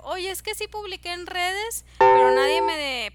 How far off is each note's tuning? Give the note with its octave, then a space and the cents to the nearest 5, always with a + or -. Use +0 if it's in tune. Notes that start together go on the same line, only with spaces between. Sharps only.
G4 +0 B4 +45 A5 +45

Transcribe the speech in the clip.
oye, es que sí publiqué en redes, pero nadie me